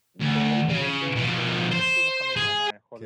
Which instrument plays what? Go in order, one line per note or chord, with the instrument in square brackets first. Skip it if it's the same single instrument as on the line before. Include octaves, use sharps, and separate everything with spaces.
[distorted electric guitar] D2
C#3
B2 F3
C5
G#4